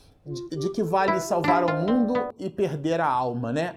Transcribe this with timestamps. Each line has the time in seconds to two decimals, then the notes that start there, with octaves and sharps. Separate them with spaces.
0.27 F4
0.55 G4
0.75 G4
0.81 A4
0.93 G4
0.99 A4
1.08 E4 B4
1.28 G4
1.44 D4 E4 G4
1.68 F4 C5
1.82 E5
1.88 C4 D5
2.15 B3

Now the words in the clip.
de, de que vale salvar o mundo e perder a alma, né?